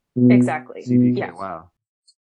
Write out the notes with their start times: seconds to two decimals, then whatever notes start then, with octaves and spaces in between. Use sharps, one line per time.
0.17 B2
0.87 B2